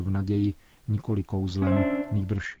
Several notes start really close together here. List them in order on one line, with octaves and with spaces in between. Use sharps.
C#4 C5 E5 D4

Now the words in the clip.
v naději nikoli kouzlem, nýbrž